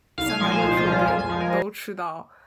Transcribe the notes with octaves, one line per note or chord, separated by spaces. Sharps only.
C2 F5
G#5
A#2 F3 G#3 F5
C5
C2
F4
A#2 F3 G#3
F4
F2 G#5
G#5
F3 G#3 F5
A#4